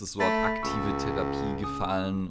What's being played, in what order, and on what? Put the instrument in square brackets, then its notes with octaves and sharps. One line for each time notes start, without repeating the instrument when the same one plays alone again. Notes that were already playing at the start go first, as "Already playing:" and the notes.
[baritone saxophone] A3 [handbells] B5 A6 B6
[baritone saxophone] C#2 [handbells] C#6 E6
[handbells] C#4 D#6